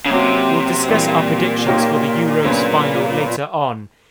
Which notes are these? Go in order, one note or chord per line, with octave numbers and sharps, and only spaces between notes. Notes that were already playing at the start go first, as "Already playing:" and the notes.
C#3
C3 F#3 A#3 C#4 F#4
A#2 E3 G3 C4
A#3 D#4 G4 A#4 C#5
A#2 C#3 F#3 B3 D4
B3